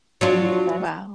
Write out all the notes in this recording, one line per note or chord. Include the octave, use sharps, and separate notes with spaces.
F#3 D4 F4